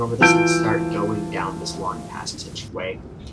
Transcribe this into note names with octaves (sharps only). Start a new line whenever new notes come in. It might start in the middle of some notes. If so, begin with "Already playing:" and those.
E3 F4 A5 E6 G6 D7